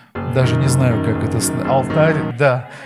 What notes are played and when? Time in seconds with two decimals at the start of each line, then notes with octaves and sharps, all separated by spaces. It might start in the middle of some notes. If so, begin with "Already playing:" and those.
0.15 F#1
0.41 F#2 D#3
0.66 F#1
0.91 F#2 D#3
1.15 F#1
1.40 F#2 D#3
1.65 F#1
1.90 F#2 D#3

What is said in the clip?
даже не знаю, как это, алтарь, да,